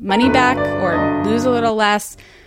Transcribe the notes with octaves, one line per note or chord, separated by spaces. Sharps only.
A#4
G1 G2 D3 F#3 A3 B4
D5
D5
G1 G2 D3 F#3 A3 D#5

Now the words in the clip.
money back or lose a little less.